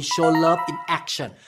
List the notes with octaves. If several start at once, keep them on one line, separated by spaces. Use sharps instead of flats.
B5
F5
A#5
E6
B5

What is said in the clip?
show love in action.